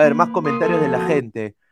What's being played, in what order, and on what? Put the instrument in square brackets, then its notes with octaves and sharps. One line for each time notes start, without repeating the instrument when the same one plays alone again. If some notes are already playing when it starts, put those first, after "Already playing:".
[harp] A#3 B4
[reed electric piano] A#3 D#6 [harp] C6
[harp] F3 F5 G#5 [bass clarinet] A4
[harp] C4 A#5 D#6 [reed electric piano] F#4